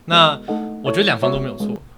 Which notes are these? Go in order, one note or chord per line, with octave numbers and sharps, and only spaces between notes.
G#3 B3 F#4 A4 D#5
A3 D#4 A4 D#5 F#5
E4 A4 C#5 E5
G#3 B3 F#4 C#5 E5
G#3